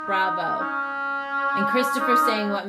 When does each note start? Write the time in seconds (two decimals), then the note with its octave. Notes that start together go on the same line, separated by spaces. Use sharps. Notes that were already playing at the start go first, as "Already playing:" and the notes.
Already playing: D#4
0.61 C#4
2.00 D#4
2.22 C#4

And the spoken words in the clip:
Bravo. And Christopher saying what